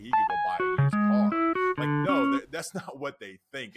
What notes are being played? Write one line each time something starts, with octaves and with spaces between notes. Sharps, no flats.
A5
G#5
F#4
C#3
G#3
E4
F#4
D3
C#4